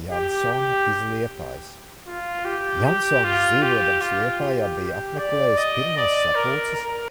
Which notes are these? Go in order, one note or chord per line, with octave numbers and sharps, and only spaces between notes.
G4
G4
F4
G4
G4
F4
G4
F4
G4
G4
D5
D#5
D5
A#4
A#4